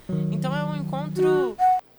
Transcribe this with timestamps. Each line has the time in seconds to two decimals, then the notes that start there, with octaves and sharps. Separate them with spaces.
0.09 D#3 F#3
1.17 F#4
1.60 F#5